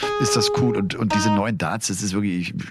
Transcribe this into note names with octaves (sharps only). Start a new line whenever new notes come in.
G#4
D#4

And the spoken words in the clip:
ist das cool. Und, und diese neuen Darts, das ist wirklich,